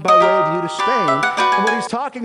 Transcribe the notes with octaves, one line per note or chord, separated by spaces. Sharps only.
D#5
G4 A#4 D#5
G4 B4 D5
E5
F#5
F#4 B4 D5 G5
G#5
G#5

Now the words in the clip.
by way of you to Spain. And what he's talking